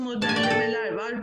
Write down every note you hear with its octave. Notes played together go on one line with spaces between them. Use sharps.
A5
G#5
D5
G5
A4